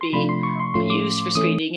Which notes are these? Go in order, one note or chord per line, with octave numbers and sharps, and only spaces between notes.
C6
C3 F3 A3 D4 F4 B5
C6
C#6
C6
A2 F3 A3 C#4 F4 C6
D6
E3 A3 C#4 D#6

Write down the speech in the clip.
be used for screening.